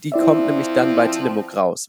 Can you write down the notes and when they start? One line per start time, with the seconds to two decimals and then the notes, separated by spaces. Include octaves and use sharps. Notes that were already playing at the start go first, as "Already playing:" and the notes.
0.12 F3 C4 E4 D5 E5